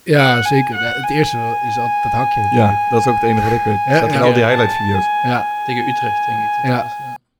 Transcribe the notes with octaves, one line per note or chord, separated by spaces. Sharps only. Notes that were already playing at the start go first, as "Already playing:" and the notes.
F#5
G#5
F#5
G#5
A5
G#5
G#5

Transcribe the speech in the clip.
Ja, zeker. Ja, Het eerste is altijd dat hakje natuurlijk. Ja, dat is ook het enige wat ik weet. Ja, Staat in ja. al die highlight-video's. Ja, Tegen Utrecht, denk ik. Dat Ja. was, ja.